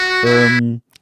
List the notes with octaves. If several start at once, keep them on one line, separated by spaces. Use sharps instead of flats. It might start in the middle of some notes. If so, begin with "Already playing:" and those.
Already playing: F#4
E4